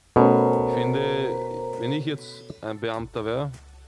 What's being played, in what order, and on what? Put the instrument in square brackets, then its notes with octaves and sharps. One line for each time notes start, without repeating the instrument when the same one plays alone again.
[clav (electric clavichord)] B2 [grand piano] A3 C#4 [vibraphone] A#4 C5 A#5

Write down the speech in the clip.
Ich finde, wenn ich jetzt ein Beamter wäre